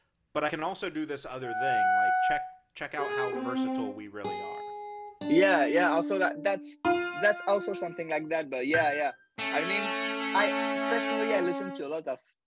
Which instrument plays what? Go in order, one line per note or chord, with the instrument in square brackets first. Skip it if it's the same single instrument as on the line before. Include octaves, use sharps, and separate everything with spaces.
[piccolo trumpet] F#5
[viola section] G#4
C4
[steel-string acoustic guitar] G#4
D4
[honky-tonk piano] F4
G6
[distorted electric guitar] A3 [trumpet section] C#4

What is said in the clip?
but I can also do this other thing. Like, check check out how versatile we really are. yeah yeah also that that's that's also something like that but yeah yeah i mean i personally i listen to a lot of